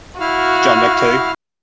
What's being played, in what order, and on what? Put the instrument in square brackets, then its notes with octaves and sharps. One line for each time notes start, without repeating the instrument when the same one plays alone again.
[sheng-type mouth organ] E4 F5 F6 [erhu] F#4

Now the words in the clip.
John Wick 2,